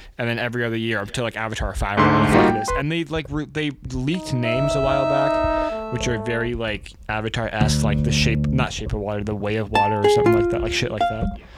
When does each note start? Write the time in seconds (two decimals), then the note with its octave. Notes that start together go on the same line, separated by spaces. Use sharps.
1.97 D2 G#2 D3 A3 C6
2.32 G3 A#3 D#4 F4 F#4
2.47 G5
2.68 B4 C6
4.13 D#4
4.44 E5
4.86 D#4
5.71 A3
7.61 D2
9.75 A5
10.04 G#4
10.26 F4
11.01 F5